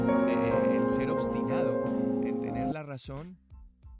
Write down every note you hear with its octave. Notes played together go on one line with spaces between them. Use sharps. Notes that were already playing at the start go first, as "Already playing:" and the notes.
Already playing: A#2 F#3 C4 A#4
C#5
C#5
A#2 G#3 C4 C5
C5
A#2 G#3 C4 A#4
C5
C#5
A#2 G#3 C4
D#3 G#3 C4 F5